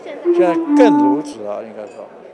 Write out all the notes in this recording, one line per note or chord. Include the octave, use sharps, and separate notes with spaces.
F4
F4
E4
D4